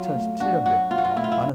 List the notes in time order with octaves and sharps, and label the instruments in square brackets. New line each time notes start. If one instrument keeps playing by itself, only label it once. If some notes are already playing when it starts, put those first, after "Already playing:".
Already playing: [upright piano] F#3 [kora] F4
[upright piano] A3
[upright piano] D4 [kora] F#4
[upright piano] F#3 [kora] F#4
[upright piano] F#3 [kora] F4
[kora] F#4
F4
[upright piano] A3 [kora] E4
[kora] F4
E4